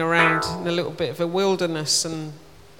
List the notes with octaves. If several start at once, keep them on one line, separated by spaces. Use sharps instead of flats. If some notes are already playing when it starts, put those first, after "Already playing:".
E4 F4 G4 A4 B4 D#5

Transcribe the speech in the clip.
around in a little bit of a wilderness, and